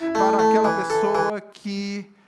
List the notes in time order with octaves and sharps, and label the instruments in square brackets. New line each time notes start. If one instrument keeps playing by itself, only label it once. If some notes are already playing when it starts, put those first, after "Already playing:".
Already playing: [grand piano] E4
[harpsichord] A3
A3
E3
A4
E3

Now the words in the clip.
para aquela pessoa que